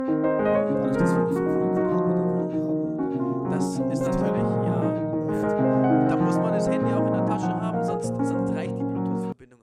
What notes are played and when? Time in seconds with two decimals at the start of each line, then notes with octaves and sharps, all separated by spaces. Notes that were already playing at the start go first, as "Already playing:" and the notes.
Already playing: C4
0.08 D#3
0.24 D#4 C5
0.39 G#3
0.45 D#5
0.54 G#3 C#5
0.69 C#3
0.74 C5
0.84 C4
0.94 A#4
1.00 F3
1.15 A#3 G#4
1.30 C#3
1.36 F#4
1.46 D#4
1.55 F#4
1.61 F#3
1.76 D#4 F#4
1.84 F4
1.92 F3 F#4
2.07 F3
2.23 A#3
2.37 D#4
2.53 D#3
2.69 D#3
2.84 A#3
2.98 C#4 F#4
3.14 C3
3.19 F4
3.30 C3
3.40 G#4
3.45 F#3
3.60 C#4 A#4
3.75 C3 C5
3.91 C3
4.01 C5
4.06 F#3
4.21 G#3
4.37 A#2
4.52 A#2
4.66 F3
4.82 D#4
4.98 D#3
5.13 D#3
5.28 G#3
5.43 G#3 A#4
5.59 C3
5.64 C5
5.75 C3
5.84 F#5
5.90 D#3
6.05 C4
6.20 F3
6.36 D#4
6.50 G#3
6.66 C4
6.81 A#2
6.97 D#4
7.12 F#3
7.27 D#4 G#5
7.42 F3 F#5
7.58 F3 F#5
7.73 A#3 F5
7.88 A#3 G#4
8.04 A#2 C5
8.19 C#4 A#4
8.34 F#3 C5
8.50 A#3
8.65 A#2
8.80 C#4
8.96 F#3
9.11 A#3